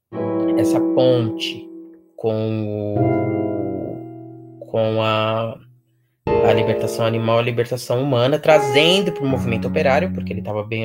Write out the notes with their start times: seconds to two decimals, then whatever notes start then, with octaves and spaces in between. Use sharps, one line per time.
0.12 E3 F#3 G#3 E4 G4 B4
2.95 B2 E4 G4 F5
6.27 A3 F4 G#4 A#4 D5 A5
8.51 G#4
9.30 F#2